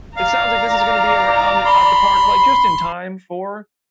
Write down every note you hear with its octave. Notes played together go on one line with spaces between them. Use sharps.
D5 F5 A#5
B5 C6